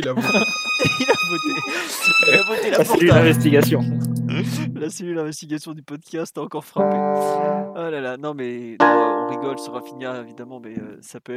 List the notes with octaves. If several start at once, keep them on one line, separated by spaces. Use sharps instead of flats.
D#6
E6
B2 E3 A#3 B3
D3 G3
D4 F4 A#4 G#5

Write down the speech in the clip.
Il a voté. il a voté. Il a voté la, la cellule d'investigation. la cellule d'investigation du podcast a encore frappé. Oh là là, non mais non, on rigole sur Rafinha évidemment, mais euh, ça peut